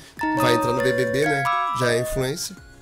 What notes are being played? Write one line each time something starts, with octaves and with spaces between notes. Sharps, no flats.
D#4 A#5 A6
C#5 A#5 D#6
B4 C#5 A6
F5 G#6 C#7
B5 D6 E6
D#5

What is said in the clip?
Vai entrar no BBB, né? Já é influência.